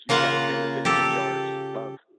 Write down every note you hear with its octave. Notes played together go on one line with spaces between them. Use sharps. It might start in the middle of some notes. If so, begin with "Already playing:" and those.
C#3 A#3 F4 F#5
G4 A4